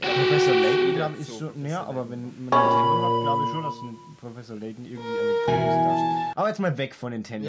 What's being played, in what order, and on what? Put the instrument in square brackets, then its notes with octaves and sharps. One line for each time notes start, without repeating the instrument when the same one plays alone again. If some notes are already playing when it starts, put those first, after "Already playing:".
[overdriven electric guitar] F#4 G4
[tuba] A#2 [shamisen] C#4 [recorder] B5
[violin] A#4
[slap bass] B2 E3 [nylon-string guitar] E4 [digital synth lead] G#5
[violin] A5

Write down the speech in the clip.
Ja, glaube Professor nicht, Layton, glaube ich, ist so schon mehr, aber wenn man Nintendo hat, glaube ich schon, dass Professor Layton irgendwie eine Größe darstellt. Aber jetzt mal weg von Nintendo.